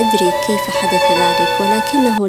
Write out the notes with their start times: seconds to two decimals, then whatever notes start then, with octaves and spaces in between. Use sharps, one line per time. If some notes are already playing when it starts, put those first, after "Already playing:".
Already playing: C#5 A5
0.26 D5
0.33 C#5 B5
0.74 C#5 A5
0.88 C#5
1.01 C#5
1.16 B4
1.57 A5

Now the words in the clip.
أدري كيف حدث ذلك ولكنه